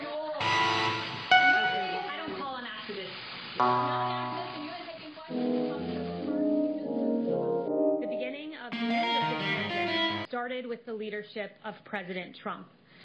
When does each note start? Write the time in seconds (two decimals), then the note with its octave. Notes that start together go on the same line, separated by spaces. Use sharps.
0.41 A2 F3 B5
1.31 F#5
3.60 B2
5.29 D#3 E3 G#3 B3
5.77 F2
6.20 G#3 C4 D4 D#4
6.81 D#3 G#3 A#3 C4 C#4
7.26 C#3 F3 A#4 C5
7.65 D4 D#4 G4 D#5
8.73 A#3
8.90 F5
9.04 A#4
9.22 D#3
9.40 G3
9.57 G#2
9.70 F4
9.88 E4
10.09 G#2